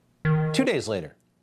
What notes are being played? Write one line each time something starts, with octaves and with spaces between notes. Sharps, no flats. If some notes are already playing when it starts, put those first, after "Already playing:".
D#3